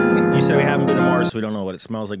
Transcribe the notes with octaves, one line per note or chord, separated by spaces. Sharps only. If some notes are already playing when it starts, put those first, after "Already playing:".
Already playing: D#2 G#2 B3 F4 G#4
F3
C#3
F2
F2
D#4
F3 F4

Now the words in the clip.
you say we haven't been to Mars, so we don't know what it smells like.